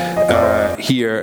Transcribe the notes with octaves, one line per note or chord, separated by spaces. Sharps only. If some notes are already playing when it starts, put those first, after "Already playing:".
Already playing: D3 F3 F5 G#5
D#5
F2 D5
C5